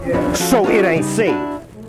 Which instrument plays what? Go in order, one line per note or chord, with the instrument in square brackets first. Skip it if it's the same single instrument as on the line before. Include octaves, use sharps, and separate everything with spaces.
[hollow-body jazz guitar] F3 G3 B3 C#4 E4
F3 C#4 F4 F#4 A4
C#4 F4 F#4 A4 D#5
C#3 G3 D#4
D4 E4 F#4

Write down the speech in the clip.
So it ain't seen.